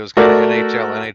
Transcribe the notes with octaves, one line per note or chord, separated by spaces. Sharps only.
A3 F#4 A#4 D5